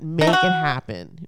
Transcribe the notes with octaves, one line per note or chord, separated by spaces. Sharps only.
D#4
A3
F#4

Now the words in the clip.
Make it happen.